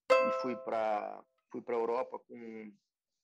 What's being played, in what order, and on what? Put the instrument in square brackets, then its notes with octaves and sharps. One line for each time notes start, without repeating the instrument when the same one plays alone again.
[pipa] C5 E5